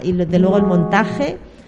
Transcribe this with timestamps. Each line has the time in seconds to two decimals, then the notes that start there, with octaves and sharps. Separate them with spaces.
0.29 F3
0.36 G#3
0.43 F#4
0.51 G#4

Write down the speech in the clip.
y de luego el montaje